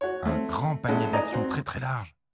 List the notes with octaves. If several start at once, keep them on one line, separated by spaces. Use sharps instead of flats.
F#4 C#5
A3 C4
A1 G#3 C#4 A4 F#5
D5 D#5 G#5 A#5
C4 F#4